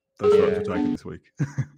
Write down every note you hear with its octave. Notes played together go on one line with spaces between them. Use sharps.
G#4
G3 A4
B3 D4